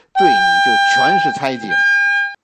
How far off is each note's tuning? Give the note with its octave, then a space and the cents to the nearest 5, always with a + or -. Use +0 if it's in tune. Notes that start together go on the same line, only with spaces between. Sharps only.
G5 +25
G5 +45